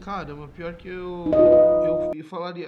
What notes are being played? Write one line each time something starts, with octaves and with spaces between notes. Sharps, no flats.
D#4
D#5
F4
B4
D#5